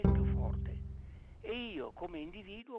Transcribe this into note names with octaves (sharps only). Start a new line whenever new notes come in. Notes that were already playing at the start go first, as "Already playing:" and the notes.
C2 F2 G3